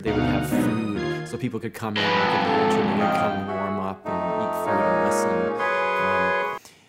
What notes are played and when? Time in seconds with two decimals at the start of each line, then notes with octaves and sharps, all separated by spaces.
0.06 D2 B2 D#4 F5 F#5
0.51 G#2 B2 D3 F#3 B3 D#4
0.67 D#6
0.95 D#2 F4 G#6 C7
1.97 F2 G#2 B4
2.46 A4
3.00 D#5 F5 G5
3.47 F#4 G#4 E5
4.05 F2 A3 D#4
4.66 A#2 G#3 A#3 C#4 D#4
5.59 F#2 G#4 B4 C#5 C6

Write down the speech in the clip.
They would have food, so people could come in, like in the winter, they could come and warm up and eat food and listen. Um,